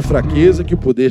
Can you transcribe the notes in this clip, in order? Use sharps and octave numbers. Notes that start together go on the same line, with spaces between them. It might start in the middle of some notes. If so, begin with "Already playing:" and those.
D#1 C2
D1 D#2 D3 D#3
D1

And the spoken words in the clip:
fraqueza que o poder